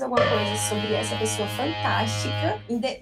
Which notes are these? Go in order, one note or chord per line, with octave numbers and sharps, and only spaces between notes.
G#2 D5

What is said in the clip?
alguma coisa sobre essa pessoa fantástica, em de...